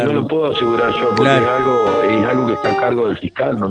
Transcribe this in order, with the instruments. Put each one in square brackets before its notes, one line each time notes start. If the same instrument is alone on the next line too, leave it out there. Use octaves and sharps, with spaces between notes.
[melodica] G#4
[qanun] A#3
D4
G4 A#5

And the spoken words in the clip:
Es que no lo puedo asegurar yo, porque es, algo, es algo que está a cargo del fiscal, ¿no?